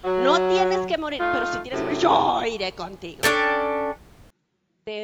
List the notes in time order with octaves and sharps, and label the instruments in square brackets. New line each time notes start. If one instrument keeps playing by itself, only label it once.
[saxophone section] F#3
A3 D#4 F4
F#2 A2 C3
[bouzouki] C#4 D4 A4 G5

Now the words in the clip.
no tienes que morir, pero si tienes que morir, yo iré contigo. ¿De